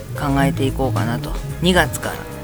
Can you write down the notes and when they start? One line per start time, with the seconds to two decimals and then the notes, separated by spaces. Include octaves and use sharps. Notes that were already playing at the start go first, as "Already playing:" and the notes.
0.09 B2
0.21 A#1
0.37 E3
0.54 A2
0.67 A1
0.84 A2
1.04 D3
1.27 F1
1.43 C#3
1.59 C2
1.77 B2
1.90 F2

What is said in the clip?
考えていこうかなと。2月から